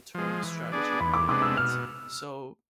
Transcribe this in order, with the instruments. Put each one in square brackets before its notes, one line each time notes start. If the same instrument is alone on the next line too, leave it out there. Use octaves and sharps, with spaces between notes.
[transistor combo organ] F3 G#3
E3
B3 D4 G#4 D5
[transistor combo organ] E2 [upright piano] B5
[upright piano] D6
[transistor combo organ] C3 G#3 B3 D4 [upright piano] D6
[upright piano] E6
[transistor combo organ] B2 [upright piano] F6